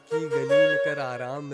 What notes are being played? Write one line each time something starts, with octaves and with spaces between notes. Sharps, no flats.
A#4
A#4
C#5